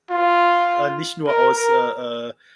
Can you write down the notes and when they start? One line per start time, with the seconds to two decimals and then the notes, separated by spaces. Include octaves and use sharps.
0.10 F4
1.27 A#4
1.56 A#4